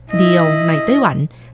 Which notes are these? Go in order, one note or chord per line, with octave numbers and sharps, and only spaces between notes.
E4 D#5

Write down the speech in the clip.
เดียวในไต้หวัน